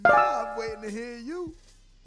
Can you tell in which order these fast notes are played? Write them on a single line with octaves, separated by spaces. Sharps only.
F5 D5 G#5 E6